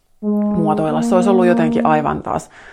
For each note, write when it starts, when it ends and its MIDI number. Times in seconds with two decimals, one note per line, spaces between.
0.24 0.82 56
0.89 2.04 58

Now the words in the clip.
muotoilla. Se olisi ollut jotenkin aivan taas